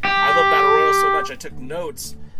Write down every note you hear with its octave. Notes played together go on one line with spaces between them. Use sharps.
G4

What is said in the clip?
I love Battle Royal so much. I took notes.